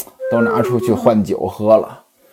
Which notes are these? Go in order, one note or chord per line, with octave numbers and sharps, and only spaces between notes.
C5
A#4
A4
F#4
F#4
A#3
C4
A#3